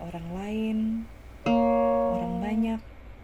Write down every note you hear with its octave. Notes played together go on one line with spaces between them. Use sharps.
A#3 C#5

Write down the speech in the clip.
orang lain, orang banyak